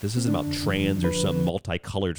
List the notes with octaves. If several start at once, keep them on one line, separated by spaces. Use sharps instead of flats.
C4
D3 D4
F2
F3
F3
F3 B4
D3